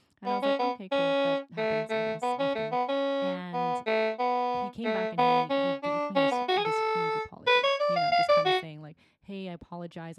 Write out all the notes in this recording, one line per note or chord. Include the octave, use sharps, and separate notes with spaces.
B3
C#4
B3
C#4
A3
A3
B3
C#4
A3
B3
C#4
B3
A3
B3
A3
B3
C#4
D4
C#4
B3
F#4
G#4
A4
B4
C#5
D5
F5
F5
D5
F#4